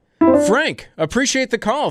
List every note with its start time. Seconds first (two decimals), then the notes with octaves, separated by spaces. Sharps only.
0.21 E4
0.27 C4
0.34 D4